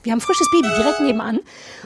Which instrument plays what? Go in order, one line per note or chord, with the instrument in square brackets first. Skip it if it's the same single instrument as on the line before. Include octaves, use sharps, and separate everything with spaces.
[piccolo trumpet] D6
[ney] G#4 [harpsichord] E5 [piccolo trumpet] F#5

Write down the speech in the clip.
Wir haben ein frisches Baby direkt nebenan.